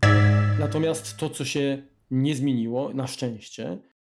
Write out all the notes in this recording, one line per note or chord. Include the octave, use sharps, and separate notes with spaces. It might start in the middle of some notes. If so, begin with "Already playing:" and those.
G#2 D5 E6 G#6 B6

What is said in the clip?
Y. Natomiast to, co się nie zmieniło, na szczęście,